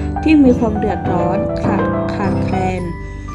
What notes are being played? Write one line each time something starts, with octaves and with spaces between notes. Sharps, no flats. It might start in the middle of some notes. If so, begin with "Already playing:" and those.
Already playing: G1 G2 D3
G5
F#1 F#2 E3
F#5
G5
A1 G2 E3 F#5
D5
D5
E5
A1 G2 E3 D5
C5
E5
C2 C3 E3
F#5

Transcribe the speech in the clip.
ที่มีความเดือดร้อนขาดขาดแคลน